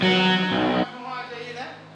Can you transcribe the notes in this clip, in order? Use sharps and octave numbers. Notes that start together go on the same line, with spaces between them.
F#3
B1